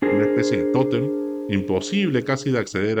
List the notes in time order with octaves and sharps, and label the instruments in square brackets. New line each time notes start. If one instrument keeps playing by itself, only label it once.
[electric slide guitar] D4 G#4 A#4 C5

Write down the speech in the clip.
una especie de tótem, imposible casi de acceder